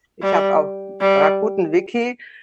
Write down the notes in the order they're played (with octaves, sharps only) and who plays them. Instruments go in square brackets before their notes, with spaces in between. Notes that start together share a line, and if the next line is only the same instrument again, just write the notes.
[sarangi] G3
G3